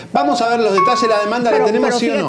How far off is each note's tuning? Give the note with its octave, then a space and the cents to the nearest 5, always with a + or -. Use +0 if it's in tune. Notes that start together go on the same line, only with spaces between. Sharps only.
F5 +45
C#6 +0
A4 -15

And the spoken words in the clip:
Vamos a ver los detalles de la demanda, ¿la tenemos pero sí o no?